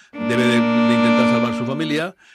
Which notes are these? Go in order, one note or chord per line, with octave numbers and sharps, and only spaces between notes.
A#3 D4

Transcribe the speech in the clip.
debe de, de, intentar salvar su familia